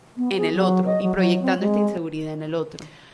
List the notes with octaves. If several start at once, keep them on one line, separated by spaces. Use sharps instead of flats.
B3
G#4
F#3
D#5
F#3
F#3
C4
G#3